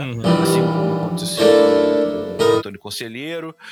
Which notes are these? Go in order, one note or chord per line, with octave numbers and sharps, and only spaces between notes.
A#1 D#2 E3 G3
A3 A#3 D4 E4 C5 C#5
A2 D#4 A#4